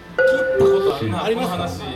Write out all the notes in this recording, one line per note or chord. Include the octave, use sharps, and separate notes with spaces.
C5
G4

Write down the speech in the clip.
聞いたことあるなありますか？